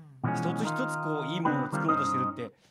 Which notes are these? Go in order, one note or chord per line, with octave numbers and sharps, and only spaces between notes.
B2 E3 F3 G3 G#3 C#4
D#3 D#4 F4
C#3 B3 C4 D4 G4 B4
D#3 G3 C4 F4 A#4
G2 C#4 D#4 C5 D#5